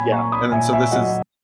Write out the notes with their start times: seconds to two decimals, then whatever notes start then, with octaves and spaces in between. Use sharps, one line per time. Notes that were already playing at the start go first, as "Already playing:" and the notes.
Already playing: A#2 F#3 G#5 B5
0.12 A#3 A#5 C#6
0.32 B5 D#6
0.52 A#2 E5 G#5
0.73 E5 G#5
0.92 F#3 D#5 F#5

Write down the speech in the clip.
Yeah. And then so this is.